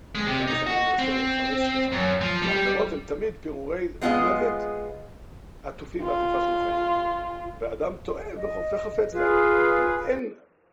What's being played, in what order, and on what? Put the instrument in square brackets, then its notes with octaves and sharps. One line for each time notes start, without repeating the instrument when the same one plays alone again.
[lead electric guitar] G#3
C3
D#4
F#4
C4
F#2
F3
G3
[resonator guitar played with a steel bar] G#3 B3 F4 G#4 D#5
[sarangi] F4
[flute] D#5
[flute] F4 [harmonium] G#4 B4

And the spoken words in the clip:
זה מה שאני מנסה לפרש לך, שהעבירות הן תמיד פירורי מוות עטופים בעטיפה של חיים. ואדם טועה ורופא חפץ בהם, אבל אין,